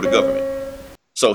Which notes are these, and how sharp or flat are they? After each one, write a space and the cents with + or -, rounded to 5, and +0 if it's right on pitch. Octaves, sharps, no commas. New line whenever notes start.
C#4 -40 C#5 +15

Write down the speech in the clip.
the government. So